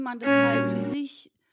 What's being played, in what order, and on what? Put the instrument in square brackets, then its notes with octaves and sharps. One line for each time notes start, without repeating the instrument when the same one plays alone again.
[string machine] A#2 G3 A#3 D4 F#4 [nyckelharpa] C#4